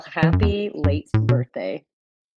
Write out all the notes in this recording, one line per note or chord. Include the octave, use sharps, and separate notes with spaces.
E3
F#2
E2
F#2
A2
B2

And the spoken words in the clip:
happy late birthday.